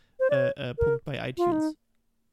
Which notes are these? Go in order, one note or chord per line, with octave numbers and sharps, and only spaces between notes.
C5
D5
C#5
A#4
F4
D#4